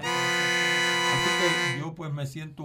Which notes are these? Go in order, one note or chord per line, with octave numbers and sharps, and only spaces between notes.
F3 B3 B5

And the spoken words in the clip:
de cosas, eso es así. Así que yo pues me siento